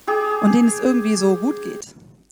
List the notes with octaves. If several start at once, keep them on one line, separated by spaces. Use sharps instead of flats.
G4 G#4